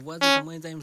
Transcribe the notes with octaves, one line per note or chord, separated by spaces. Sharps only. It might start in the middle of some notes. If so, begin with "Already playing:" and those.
C#4